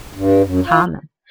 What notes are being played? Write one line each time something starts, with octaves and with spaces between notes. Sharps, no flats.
G2
F#2
F4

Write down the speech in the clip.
他们